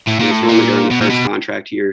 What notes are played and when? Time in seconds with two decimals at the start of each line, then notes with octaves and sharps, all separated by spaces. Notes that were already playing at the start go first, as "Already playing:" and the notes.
0.08 A2
0.20 A#2
0.31 A2
0.49 A#2
0.91 B2
1.01 A#2
1.10 B2